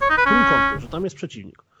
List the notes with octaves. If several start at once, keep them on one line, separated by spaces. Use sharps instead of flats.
C#5
D#4
B4
C#4